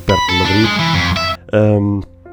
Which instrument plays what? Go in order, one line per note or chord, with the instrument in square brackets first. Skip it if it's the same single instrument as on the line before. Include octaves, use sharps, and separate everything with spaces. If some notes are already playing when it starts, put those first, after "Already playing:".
[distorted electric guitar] B5
A4
D4
G#3
E3
F2
E5